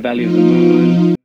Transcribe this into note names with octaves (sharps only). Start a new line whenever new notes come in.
F3 D#4 F4